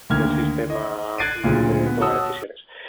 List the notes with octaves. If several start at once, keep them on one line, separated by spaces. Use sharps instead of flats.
D2 D#3 A#3 F6 G#6
D#5
F#6 G#6 A6 C7 D7 D#7
D2 A#2 C#3 F#3
B3
F#4 C#5 F#5 A5 D#6 E6